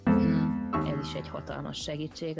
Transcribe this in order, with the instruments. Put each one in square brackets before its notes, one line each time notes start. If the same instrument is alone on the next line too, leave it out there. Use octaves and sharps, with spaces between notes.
[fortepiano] F2 A4 [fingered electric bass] G#3 B3
[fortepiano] D#2 C#6 E6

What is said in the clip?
Hmm. Ez is egy hatalmas segítség.